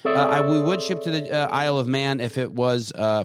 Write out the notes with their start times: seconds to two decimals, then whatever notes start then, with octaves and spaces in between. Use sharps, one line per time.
0.05 C4 G#4 A4 C#5 D5 E5